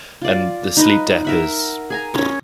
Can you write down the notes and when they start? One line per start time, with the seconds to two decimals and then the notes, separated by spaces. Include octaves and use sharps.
0.22 F4 D5
0.77 D#4 B4 D#5
1.25 A#4 E5 F#5
1.90 G#4 G#5 A#5
2.15 C#4 C#5